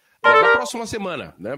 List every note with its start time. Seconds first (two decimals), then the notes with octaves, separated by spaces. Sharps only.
0.24 A#4 D5 A5 C6
0.34 A4
0.42 G4 A#4